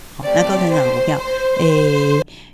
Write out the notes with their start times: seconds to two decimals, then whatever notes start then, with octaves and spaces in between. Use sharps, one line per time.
0.24 A3 C4 G4 D5
0.71 C5
1.17 C5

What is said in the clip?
好，那高成长的股票，诶、欸，